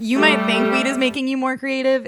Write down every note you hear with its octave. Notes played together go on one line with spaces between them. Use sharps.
G3 A3 G4